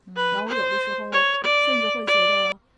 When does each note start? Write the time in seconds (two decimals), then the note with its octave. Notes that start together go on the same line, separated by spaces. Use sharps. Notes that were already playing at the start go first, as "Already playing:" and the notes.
0.16 B4
0.48 C5
1.12 C#5
1.44 D5
2.07 D5